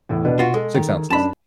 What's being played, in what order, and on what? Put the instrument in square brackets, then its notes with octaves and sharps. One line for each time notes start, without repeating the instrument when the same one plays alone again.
[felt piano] E2 A2
B2 D4 B4
[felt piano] B2 [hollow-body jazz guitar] F4 F#4
[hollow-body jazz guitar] G#3 [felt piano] G#4 A4
[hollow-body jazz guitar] D#3
[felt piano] F#2 D4 [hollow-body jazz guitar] A5 B5